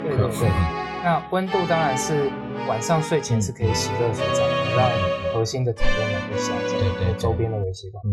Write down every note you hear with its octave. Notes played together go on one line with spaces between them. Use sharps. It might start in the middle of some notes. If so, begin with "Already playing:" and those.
Already playing: C#2 C3 E3 G#3 C#4
F#4 G#4
C#2 B2 G#3 B3 D4 G4 A4
G#4 A#4
E2 C3 E3 G3 B3 A4 B4
C#5 D#5
A2 F#3 B3 D4 C5 D5
B4 C#5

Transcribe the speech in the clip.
对对对。那温度当然是。晚上睡前是可以洗热水澡，我们让核心的体温能够下降，对对，周边的微细胞。